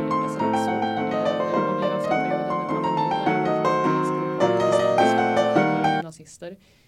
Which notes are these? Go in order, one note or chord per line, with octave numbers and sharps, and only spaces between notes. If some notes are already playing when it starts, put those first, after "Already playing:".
Already playing: D#3 A3 C4
C6
A2 A3 C4 A#5
G5
F#5
G5
D#3 A3 C4 F#5
D#5
D5
C5
D#3 G3 A#3 C5
D5
D#5
D#3 A3 C4 F#5
D5
C6
D#3 A3 C4 C6
A#5
A5
G5
D#3 F#3 A3 F#5
D#5
C5
D#3 F#3 C4
A#2 F#3 A#3 D5
D#5
D5
D#5
A#2 A3 C4 G5
F#5
D5
D#3 G3 A#3 F#5
G5